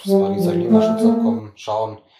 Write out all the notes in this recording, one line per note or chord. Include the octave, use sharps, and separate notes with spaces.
G3
F3
A3
A#3